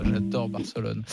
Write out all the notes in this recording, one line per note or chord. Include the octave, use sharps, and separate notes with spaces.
G3 E4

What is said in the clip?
J'adore Barcelone.